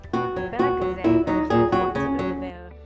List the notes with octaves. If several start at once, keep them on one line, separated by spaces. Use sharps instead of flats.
B2 F#4
F#3
B2 F#4
F#3
A#2 E4
F#3 D#4
A#2 G#4
F#3 F#4
C#3 C#4
F#3